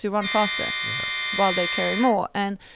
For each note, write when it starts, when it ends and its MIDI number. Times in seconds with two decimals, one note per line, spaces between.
0.23 2.13 55
0.23 2.13 66
0.23 2.13 75
0.23 2.13 84
0.23 2.13 86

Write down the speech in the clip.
to run faster Yeah. while they carry more and